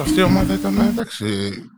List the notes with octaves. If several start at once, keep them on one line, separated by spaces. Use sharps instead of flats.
D#4
C#3
D4
A#3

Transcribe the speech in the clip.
Αυτή η ομάδα ήταν εντάξει.